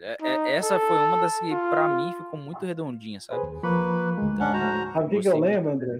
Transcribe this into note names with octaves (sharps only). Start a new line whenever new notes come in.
D#4
A4
F4
G#4 B4 C5
D#2
F3 A#3 B4 B5 C#6
D2 G#3
C#4 D4 F#5
F#4 C5 A#5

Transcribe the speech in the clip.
É, é, essa foi uma das que, pra mim, ficou muito redondinha, sabe? Então. Sabe o que, eu lembro, André?